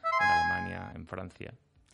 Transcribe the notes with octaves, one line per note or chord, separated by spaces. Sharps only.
E5
C6
G#5